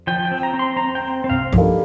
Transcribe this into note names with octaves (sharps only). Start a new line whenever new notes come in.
F3 G5
G5
C4
A#5
C4
C6
C4 A#5
C4 G5
C4
F5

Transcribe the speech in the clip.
you.